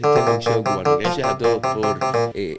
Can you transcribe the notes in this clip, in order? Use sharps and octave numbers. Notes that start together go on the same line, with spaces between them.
D3
C3
A#2
A#2
C3
D3
F3
C3
A#2
C3
C3
C3
A#2